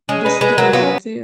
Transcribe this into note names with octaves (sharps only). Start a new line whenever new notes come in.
G#3 C#4
D#4 B4
G#3 B4
F#3 A#4
B3 F4
C#4